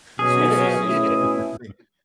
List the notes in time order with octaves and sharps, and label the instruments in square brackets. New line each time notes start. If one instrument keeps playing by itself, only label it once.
[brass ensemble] B2 F#3 C#4 [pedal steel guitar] G#4
[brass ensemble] B2 A3 C#4 E4